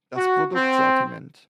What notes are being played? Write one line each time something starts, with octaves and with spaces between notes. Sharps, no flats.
F#4
C4